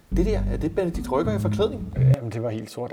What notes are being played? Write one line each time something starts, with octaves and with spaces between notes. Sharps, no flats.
G1
D#3
B3
G#2
E2
F3
C3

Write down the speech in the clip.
det der, er det Benedikt Rykker i forklædning? Jamen, det var helt sort.